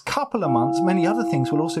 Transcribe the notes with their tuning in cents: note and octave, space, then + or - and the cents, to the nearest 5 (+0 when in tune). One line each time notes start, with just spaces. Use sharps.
E4 +20 F5 +0 G#5 -30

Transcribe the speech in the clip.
couple of months, many other things will also